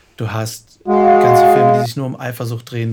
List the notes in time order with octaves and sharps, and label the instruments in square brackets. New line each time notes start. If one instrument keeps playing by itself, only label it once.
[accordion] G#3 [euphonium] F#4 [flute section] F5